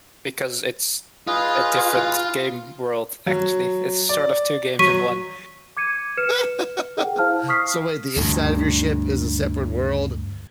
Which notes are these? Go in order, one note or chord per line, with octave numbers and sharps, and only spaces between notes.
F4 G#4 B4 D#5
F4
F#3
D5
F#3 C#6 B6 D#7
D6 G#6 C#7 D#7
B4 F6 C#7 E7
G#4 A#4 F#5 G5
E4 C5 F5 A5 F6
C#6 D#6 F6 B6 C7
D2 G2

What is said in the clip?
because it's a different game world. Actually, it's sort of two games in one. so wait, the inside of your ship is a separate world